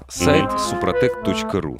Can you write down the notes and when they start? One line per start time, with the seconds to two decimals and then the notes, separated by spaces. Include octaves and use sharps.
0.18 C4
0.46 G#3
0.66 F4
0.91 B4
1.19 A3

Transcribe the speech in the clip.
Сайт suprotec.ru.